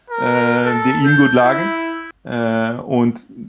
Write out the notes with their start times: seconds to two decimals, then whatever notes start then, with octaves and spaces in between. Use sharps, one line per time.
0.10 A#4
0.66 A4
1.06 G6
1.45 E4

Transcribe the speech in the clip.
äh, die ihm gut lagen. Äh, und